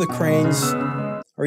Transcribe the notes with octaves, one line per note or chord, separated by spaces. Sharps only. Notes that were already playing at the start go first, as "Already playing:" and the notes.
Already playing: C#6
B2
G#3
C#3
B3 E6
C#3
G#3